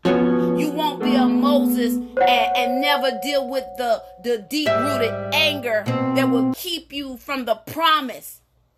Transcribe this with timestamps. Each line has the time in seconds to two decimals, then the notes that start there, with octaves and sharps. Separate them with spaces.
0.05 F3 B3 C#4 F#4 C#5
1.00 A3 B3 G#4 A4 B4
2.17 C5 C#5 F#5
4.66 G#2 G3 E5
5.86 B2 C4